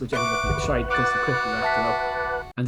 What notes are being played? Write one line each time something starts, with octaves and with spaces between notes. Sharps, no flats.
B4 E5 F#5 C#6 D6
F#4 D6 F#6 A6
E5 A5 B6